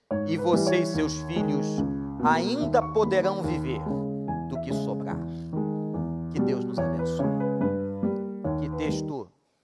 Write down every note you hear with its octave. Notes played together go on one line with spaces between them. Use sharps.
G#2 C#5
B4
E3 G3
C#5
D#2
D#3 G#3
C#2
B2 A#3
D#2 E5
C#6
D#3 G3 A#3 B5
B5
D#2
C#3 G#3
E2 G#5
E5
C#3 G#3
E2
D#3 G#3
E2
B2 G3
E2 C#5
B4
C#3 G#3 C#5
B4
G2 B4
G3 A#3
D#2 C#5
B4
D#3 G3